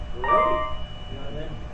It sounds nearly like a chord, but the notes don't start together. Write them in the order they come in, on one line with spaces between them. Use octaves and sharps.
A#5 D6 D#5 C6